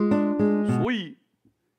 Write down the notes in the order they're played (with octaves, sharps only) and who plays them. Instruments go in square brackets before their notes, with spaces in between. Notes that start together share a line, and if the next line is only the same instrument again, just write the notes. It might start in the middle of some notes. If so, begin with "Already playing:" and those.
Already playing: [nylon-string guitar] G#3 F4
D4
G#3
B2